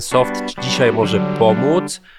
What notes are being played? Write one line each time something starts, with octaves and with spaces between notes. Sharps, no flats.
G3 B3 D4 F#4
F#3 G3 B3 D4 F#4
D3 G3 D4
D3 G3 D4